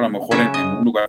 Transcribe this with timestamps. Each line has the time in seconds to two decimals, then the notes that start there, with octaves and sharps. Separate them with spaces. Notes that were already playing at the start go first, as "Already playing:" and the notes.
Already playing: C#3
0.31 C#3 F#3 C#4 E5
0.54 D#5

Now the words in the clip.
lo mejor en, un lugar